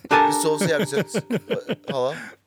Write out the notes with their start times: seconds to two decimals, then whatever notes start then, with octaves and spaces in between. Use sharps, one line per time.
0.11 D4 G4 A4 A#4 G#5 A5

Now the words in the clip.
Du sov så jævlig søtt. Halla.